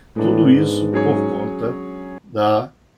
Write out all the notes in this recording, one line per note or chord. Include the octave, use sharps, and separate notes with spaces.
A2 G#3 B3 D4
G#2
F#3 C#4 G#4 C#5